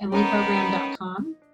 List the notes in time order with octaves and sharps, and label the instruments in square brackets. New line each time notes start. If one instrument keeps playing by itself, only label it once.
[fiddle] B3 D#4 [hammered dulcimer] C#4 A#4 [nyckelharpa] G5 B5 [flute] A#5